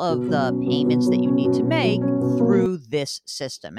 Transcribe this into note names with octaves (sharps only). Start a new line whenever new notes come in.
B2
F#3
C#4
B2
B2
F#3
C#4
B2
B2
F#3
C#4
B2
A#3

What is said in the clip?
of the payments that you need to make through this system.